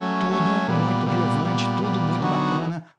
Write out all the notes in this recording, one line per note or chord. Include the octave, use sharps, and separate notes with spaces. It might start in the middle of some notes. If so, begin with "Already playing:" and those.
Already playing: F#3 A3 C#4
F#3 A3 C#4
A#2 G3 B3
A#2 G3 B3
A#2 G3 B3
A#2 G3 B3
D3 F#3 B3 D#4 F#4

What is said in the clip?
tudo muito relevante, tudo muito bacana.